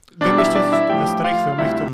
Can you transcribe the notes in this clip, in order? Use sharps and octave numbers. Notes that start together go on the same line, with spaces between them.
E2 B2 G3 D4 D5
E4 E5
D4 D5
E4 E5
A2 F3 G4 G5
F4 F5
F5
D2 C3 G3 E4 E5